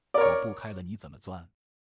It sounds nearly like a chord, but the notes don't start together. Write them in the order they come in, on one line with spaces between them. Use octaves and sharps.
D5 A#4 C#5